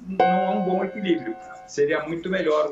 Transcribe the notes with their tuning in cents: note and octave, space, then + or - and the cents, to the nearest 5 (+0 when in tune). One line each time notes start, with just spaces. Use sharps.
C5 +25 F#5 +10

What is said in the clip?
não é um bom equilíbrio. Seria muito melhor